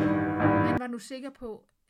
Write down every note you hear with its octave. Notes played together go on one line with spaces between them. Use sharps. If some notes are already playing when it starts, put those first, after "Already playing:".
Already playing: A1 G2 D#3
A1 G2 D#3